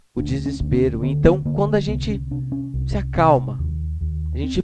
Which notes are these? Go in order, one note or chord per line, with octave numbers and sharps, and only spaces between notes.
D2 D4
C#4
D2
C#4
D3 B3
B3
D3 A#3
A3
C2 B3
C#4
C3 D4
C#4
C2
C3
D#2
D#2
C4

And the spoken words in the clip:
o desespero. Então, quando a gente se acalma, a gente